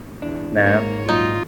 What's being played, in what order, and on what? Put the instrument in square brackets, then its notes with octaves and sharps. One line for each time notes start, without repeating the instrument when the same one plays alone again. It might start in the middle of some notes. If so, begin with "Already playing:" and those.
[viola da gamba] E2 [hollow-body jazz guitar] D4
[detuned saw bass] G#2 [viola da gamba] A#3 C#5
[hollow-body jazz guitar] F#2 A#2 F#3 [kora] D#4 [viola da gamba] F4